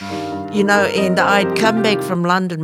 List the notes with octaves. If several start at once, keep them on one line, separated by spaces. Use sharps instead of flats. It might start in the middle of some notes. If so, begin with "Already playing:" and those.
Already playing: G2 F5
D#3 G3
G2
D#3 G3
G2 A#4
F3 C4 D#5
G2 C5
A#4
F3 C4 G4
G4
C3 F4
G4
D#3 G3
G4